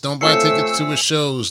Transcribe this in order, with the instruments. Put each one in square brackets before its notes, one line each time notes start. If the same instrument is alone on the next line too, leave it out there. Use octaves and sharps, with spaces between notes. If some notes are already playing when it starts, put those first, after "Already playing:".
[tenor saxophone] A3 [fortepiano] C4 F4 C#5 [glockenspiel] G#5 C7 C#7 [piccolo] E6